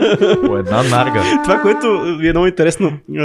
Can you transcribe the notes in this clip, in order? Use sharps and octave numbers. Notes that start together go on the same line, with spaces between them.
F#4
C5
D4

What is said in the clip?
по една нарга. Това, което е много интересно,